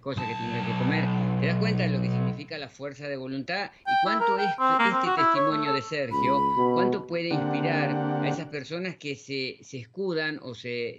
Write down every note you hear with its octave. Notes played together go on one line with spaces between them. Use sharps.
B1 A5
G5
E4
A#4
G5
C4
A#3
C4
F#4
E4
C#5
A3
A4
C#2 B5
B2
D3 A#3 C4 D4 G4 F#5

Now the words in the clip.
cosa que tenga que comer. ¿Te das cuenta de lo que significa la fuerza de voluntad y cuánto este, este testimonio de Sergio, cuánto puede inspirar a esas personas que se, se escudan o se,